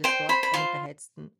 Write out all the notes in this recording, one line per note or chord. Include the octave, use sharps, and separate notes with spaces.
C5 G5
C5 B5
B5
F4 C6